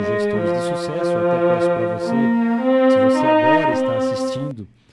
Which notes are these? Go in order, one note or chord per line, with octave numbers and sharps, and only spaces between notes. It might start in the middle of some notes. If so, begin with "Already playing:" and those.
Already playing: G#3
F3
F3
A#3
C4
D#4
C4